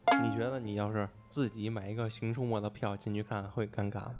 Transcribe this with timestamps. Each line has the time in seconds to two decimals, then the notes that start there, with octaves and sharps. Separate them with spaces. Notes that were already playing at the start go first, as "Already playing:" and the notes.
0.08 C#4 F5